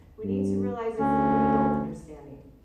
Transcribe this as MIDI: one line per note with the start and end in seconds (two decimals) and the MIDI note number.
0.24 0.70 43
0.99 2.02 38
0.99 1.89 61